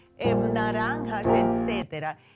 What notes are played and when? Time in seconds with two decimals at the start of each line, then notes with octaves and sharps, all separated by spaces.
0.24 A#1 A#2 G3 A#3
1.24 A#1 A#2 A#3 G4 A#4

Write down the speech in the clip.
em, naranjas, etcétera.